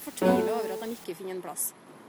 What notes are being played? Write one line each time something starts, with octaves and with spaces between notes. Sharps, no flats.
F#3
B3
A3